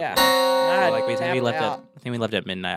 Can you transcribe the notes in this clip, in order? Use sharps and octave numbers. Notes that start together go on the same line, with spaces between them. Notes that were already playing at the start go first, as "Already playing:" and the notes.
C4 C#4 F#5 A#5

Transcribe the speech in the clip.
Yeah. left. And I So, like we think we left out. at I think we left at midnight.